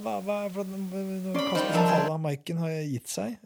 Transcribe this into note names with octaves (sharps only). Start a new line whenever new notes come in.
C#4 D5 B5 C6
D#3 G3 F4 C5
F3 D4 A#4 E5 A5
G3 G#4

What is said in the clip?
Hva, hva, Kaspersen faller, Maiken har gitt seg.